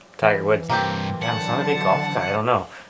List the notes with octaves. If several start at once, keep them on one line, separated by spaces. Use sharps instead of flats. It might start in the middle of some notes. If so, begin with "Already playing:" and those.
E3
G2 C3 A#3 C4 G4
D3 F#3 F#5 A5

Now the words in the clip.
Tiger Woods. Yeah, I'm just not a big golf guy. I don't know.